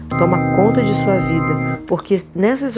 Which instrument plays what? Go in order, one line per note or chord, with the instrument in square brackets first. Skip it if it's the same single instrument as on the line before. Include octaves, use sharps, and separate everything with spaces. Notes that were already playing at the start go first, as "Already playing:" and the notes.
[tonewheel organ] B2 D#3 C4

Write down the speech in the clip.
toma conta de sua vida, porque nessas